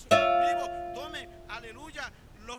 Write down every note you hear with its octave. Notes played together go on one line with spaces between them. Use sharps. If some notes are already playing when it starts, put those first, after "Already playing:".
F4 C#5 E5